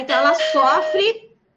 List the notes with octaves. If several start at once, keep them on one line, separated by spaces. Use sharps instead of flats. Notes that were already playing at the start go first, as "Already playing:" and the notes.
E5
D#5